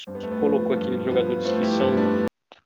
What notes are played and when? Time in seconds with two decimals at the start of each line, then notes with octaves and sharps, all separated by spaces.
0.07 G2 C4
0.15 B3
0.23 A3
0.31 B3
0.42 F3
0.76 G2
1.11 F3 B3
1.45 F3 A3 C4
1.63 E4 G4
1.80 G2 A3 C4
1.97 B3 D4